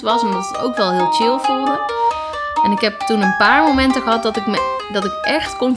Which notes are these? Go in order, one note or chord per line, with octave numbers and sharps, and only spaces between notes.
A#4
G4
D#5
G#5
D#4
C4
G#4
D5
A#4
D#4
D5
D#4
D5
G4
G#5
G4
C5
G4
G5
G4
C5
G#4
D#5
G#5
G4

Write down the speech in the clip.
was en dat het ook wel heel chill voelde. En ik heb toen een paar momenten gehad dat ik, me, dat ik echt kon